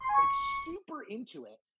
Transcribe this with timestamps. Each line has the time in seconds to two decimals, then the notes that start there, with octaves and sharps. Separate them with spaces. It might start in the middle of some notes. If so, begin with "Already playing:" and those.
0.01 C6
0.08 G#5
0.14 C#6